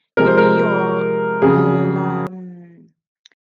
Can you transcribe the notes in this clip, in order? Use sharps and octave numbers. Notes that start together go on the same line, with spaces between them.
C3 F3 G#3 A#4
C5
A#4
F2 C#3 F#3 G#4